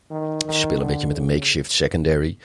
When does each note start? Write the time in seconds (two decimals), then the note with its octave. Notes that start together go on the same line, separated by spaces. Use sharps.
0.10 D#3
0.45 D#3
0.80 D3
1.15 C#3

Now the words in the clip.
Ze spelen een beetje met een makeshift secondary.